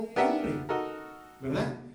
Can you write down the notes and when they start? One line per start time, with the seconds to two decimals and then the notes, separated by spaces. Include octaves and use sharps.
0.16 B3 D4 G4 A#4 E5 F#5
0.69 D#4 F#4 A4 A#4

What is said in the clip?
un hombre, ¿verdad?